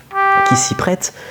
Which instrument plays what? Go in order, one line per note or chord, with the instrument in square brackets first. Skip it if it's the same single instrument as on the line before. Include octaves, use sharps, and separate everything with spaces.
[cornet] G4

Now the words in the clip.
qui s'y prêtent